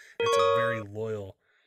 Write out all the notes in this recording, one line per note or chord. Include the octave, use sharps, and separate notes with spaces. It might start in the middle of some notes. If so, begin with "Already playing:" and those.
A#4
C#6
C#5
D#6